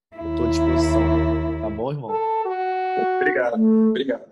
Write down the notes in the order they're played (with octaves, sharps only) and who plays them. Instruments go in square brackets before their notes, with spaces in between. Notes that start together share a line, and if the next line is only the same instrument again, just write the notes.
[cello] D#2 E4
[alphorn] A4
F#4
[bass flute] A3